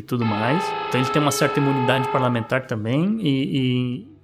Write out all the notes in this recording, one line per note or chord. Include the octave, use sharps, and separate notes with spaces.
G#4 A4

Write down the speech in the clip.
e tudo mais. Então ele tem uma certa imunidade parlamentar também e, e,